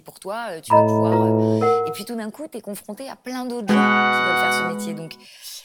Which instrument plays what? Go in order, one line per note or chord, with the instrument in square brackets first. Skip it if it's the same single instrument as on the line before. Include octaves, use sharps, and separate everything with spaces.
[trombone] A2 [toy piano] D#5 A#5 B5
[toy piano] F4 B4 A#5
A#4 F#5
[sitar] B2 [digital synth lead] G#3 [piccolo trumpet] F#5